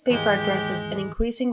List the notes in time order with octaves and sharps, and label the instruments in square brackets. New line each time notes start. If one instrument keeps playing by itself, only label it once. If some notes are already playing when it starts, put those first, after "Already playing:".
[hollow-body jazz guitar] D#2 G#2 E3 [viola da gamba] G#3 [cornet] G4 [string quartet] G6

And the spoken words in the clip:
paper addresses an increasing